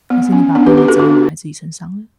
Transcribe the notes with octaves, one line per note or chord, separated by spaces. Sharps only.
B3
C#4
B3 D4
G4 B4
G4 B4
F#4 A4
D4 F#4